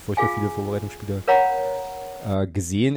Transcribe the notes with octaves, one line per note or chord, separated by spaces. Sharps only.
F4 G#4 F5 G#5
A#4 C#5 F5 F#5 A#5 B5